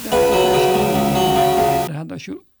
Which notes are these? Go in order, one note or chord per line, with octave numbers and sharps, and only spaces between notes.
C#2 B4
F#3
C#3
C#2
C#2
F#3
C#3
C#2